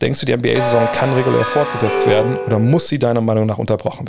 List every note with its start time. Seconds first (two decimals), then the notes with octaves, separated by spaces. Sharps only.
0.55 B3 C#4 D5 G#5
1.40 B4 D#6 G#6 D#7
1.85 G4 A4 B4 D7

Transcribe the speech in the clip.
Denkst du, die NBA-Saison kann regulär fortgesetzt werden oder muss sie deiner Meinung nach unterbrochen